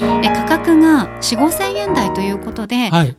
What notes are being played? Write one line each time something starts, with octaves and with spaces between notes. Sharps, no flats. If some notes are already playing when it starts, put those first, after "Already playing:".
Already playing: A#1 A#2 G#3
A#5
G#5
D#5
F5
D#5
B4
D#5
D#2 D#3 F#3 A#5
B5
A#5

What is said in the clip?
え価格が4、5千円台ということで、はい。